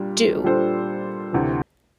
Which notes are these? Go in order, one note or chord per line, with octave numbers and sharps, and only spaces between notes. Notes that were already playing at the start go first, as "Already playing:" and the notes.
Already playing: A#2 G3 D4
A#2 G3 D4 A4 C5
D2 C3 E3